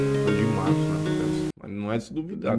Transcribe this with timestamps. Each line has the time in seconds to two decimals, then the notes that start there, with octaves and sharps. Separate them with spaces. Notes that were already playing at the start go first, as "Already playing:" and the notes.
Already playing: C#3 G#3 G#4 C5
0.14 D#5
0.27 D#4 A#4 C#5
0.66 D#3
1.06 F#3